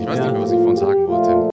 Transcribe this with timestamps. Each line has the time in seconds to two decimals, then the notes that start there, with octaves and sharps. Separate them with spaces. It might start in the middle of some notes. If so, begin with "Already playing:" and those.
Already playing: A2 F3 A#3
0.16 G4
0.47 F4
0.78 G4
1.08 A#2 F3 A3 F4